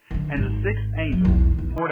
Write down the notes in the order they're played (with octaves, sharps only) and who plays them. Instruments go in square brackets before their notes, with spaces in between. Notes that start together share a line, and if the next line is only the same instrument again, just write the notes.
[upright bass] D3 E3
G#1
F#3
B1 E2
B1 E2